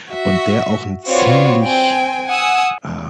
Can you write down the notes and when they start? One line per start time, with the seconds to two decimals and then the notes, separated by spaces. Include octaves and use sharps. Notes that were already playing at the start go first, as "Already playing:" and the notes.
0.11 F#4 E5
1.07 C4 F4 F#4 B4 C#5 D5
1.63 C4 G5 G#5
2.28 F#5 G#5 D#6 E6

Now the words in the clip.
und der auch ein ziemlich äh,